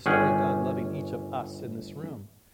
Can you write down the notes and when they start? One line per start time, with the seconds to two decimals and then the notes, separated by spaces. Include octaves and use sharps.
0.06 G1 D#3 C#4 G#4 F#5 G5